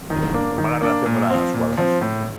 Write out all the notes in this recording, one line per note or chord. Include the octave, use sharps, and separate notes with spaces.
D#3
A#3 D4
D#3
A#3 D4
A#2
F3 C4
A#2
F3 C4
A2